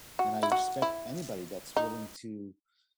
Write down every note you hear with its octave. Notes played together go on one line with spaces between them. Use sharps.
F#4
E4
F#4
E4
D#4